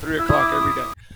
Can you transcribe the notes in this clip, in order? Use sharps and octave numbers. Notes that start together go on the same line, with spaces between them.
E4 E6
D#6
D6
D#6